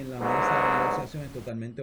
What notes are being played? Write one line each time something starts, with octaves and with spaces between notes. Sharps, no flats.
C2 G#2 B2 D3 F#3